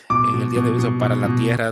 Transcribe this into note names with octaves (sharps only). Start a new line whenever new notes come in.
B2 D6
B2
B2
B2
B2
B2